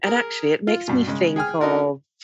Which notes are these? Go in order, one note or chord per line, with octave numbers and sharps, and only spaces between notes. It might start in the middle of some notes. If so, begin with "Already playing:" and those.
G#4 A#4
F4
G2 B2
C#3 G#3
G#4 G5 G#5 F6
C#4 D#4 F#4 A#4 D5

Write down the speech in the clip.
And actually, it makes me think of